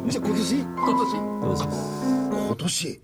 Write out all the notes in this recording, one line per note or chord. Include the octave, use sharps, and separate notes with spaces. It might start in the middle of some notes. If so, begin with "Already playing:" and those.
Already playing: F2 C3 F3
F2
F3
C6
C4 B5
G#3
D3
D2
C4
G#3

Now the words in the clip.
じゃあ今年？今年。今年です。今年？